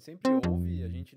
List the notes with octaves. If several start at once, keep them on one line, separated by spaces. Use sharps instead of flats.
C4
F2